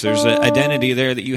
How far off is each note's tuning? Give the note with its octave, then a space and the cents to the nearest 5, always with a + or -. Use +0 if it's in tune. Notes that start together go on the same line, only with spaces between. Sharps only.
D4 +0